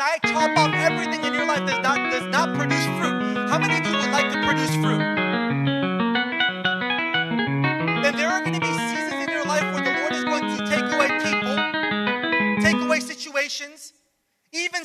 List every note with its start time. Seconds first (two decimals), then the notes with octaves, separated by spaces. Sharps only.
0.24 A#3 G#4
0.40 D#4
0.56 D#3 A#4
0.65 G#4
0.73 D#3 F#4
0.90 A#3
1.06 D#4
1.23 B3
1.39 E4
1.56 F#3
1.72 F#3 A#4
1.88 B3
1.96 F#4
2.04 E4
2.21 F#3
2.38 B3
2.54 C#3
2.71 E4 G#4
2.87 F#3
3.03 B3
3.20 G#3
3.36 B3
3.52 D#3
3.62 B4
3.69 E4 A#4
3.85 G#3
3.94 C#5
4.03 B3
4.18 G#3 C#5
4.34 D#4
4.43 A#4
4.51 D#3
4.68 D#3
4.84 G#3
5.00 D#4
5.17 F#3 G#4
5.33 A#3
5.50 C#3
5.67 C#4
5.83 F#3
6.00 A#3
6.15 B3 F#5
6.32 E4
6.40 F#5
6.48 F#3
6.65 F#3 F#5
6.81 B3
6.90 G#5
6.98 E4
7.14 E3 F#5
7.31 A#3
7.39 G#4
7.47 C#3
7.64 D#4 F#4
7.80 E3
7.88 G#4
7.96 A#3
8.13 A#3
8.30 D#4
8.46 E3
8.62 E3 A#4
8.78 A#3
8.95 D#4
9.11 C#4
9.28 E4
9.45 F#3
9.61 F#3 G#4
9.77 C#4
9.86 F#4
9.94 E4
10.11 B3
10.27 D#4
10.42 G#3
10.59 G#3
10.76 B3
10.92 D#4
11.00 F#4
11.09 D#4 G#4
11.24 G#3
11.33 G#4
11.42 G#3
11.57 D#4 F#5
11.74 D#4
11.83 G#4
11.91 G#3
12.07 B3 B4
12.23 E4
12.32 B4
12.40 G#3
12.57 G#3
12.73 B3